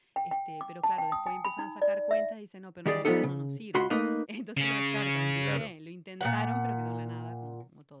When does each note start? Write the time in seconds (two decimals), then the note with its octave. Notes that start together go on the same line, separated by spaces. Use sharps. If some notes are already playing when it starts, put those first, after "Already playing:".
0.16 G5
0.31 G5
0.61 D6
0.84 A5
0.98 G5
1.12 D#6
1.26 G#5
1.45 B5
1.59 D#4
1.82 D5
2.11 E5
2.86 D#3 G3 G#4 D5
3.05 F3 G3 G#3 B3 D#4 A4
3.23 C#3
3.74 C#2 F#4 B5 C6
3.90 A3 A#3 D#4 B4 D#5
4.57 C#3 C#4
6.21 A#2 F#3 F#5